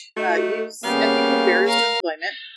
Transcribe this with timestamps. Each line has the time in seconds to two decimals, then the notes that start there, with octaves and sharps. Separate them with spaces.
0.17 A3 D#4 F#4
0.84 C#3 G3 A#3 B3 C#4 F5
1.66 A#4 F5